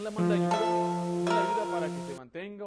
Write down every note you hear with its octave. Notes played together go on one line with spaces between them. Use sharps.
F3
A4 E5
A#4 E5